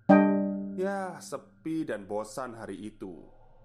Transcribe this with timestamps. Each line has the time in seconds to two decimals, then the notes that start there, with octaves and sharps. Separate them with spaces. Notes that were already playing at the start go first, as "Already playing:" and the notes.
0.09 G3 D4 D#5 G5